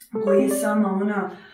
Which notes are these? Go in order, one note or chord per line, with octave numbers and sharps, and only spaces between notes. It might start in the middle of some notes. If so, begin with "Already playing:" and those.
A4
C#5
C4
D5